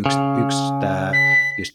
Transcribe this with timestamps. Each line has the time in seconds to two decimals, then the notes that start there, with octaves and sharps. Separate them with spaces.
0.06 C#3
1.13 B6